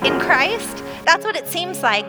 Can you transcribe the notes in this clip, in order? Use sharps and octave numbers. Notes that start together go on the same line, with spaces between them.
F#2 D#3 F3 F#3 G#3 A#3